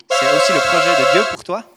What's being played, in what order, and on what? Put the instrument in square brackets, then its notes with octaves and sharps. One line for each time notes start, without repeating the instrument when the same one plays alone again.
[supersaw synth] C5 C#5 E5 F5 E6 F6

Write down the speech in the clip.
C'est aussi le projet de Dieu pour toi.